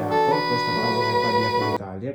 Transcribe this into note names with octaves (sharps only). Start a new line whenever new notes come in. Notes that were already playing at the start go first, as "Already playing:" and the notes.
Already playing: E3 D4 F#4 D5
A4
B4
F#3 A3 F#4
A3 D4 F#4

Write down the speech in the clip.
Apple, questa pagina qua di Apple Italia